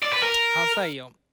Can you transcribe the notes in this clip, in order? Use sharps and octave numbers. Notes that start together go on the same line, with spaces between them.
D5
B4
A#4